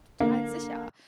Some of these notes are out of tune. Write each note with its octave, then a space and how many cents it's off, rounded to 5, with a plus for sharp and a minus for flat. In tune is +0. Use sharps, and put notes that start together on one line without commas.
D3 -5 A#3 +10